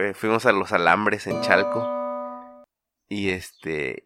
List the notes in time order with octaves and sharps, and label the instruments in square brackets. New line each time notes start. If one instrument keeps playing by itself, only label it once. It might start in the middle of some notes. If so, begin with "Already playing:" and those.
[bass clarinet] B3 [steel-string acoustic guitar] D5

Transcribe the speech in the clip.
fuimos a los alambres en Chalco. Y este.